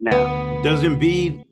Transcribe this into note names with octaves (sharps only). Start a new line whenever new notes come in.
D2 B3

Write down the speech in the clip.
now. Does Embiid